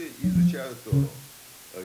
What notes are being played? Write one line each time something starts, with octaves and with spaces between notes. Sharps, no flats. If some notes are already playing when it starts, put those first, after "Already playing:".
F#3
F3
C#3